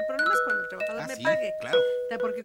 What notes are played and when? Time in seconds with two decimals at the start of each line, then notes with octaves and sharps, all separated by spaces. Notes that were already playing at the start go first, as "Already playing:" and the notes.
Already playing: D#5
0.19 F#6
0.26 E6
0.33 B4 F#6
0.50 F#6
0.80 D#5 E7
1.27 D#5
1.73 B4
2.20 B4